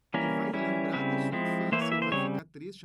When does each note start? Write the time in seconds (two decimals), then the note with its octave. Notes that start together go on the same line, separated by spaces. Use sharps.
0.14 E3 G3 A#3 C#4 E4 A#4
0.53 E3 G3 C#4 E4
0.93 C#3 G3 C4 E4
1.32 F3 G#3 C4 E4
1.72 E3 A#3 E4 C5
1.82 C#5
1.92 E5
2.02 C5
2.12 C#3 G3 C4 C#5